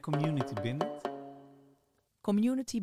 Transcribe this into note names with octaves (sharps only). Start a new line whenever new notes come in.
C#3
D3
C#3
D3
D3
C#3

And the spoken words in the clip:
community bindend? Community